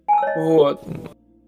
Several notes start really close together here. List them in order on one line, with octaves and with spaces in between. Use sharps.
G#5 A5 E6 C#5 D#5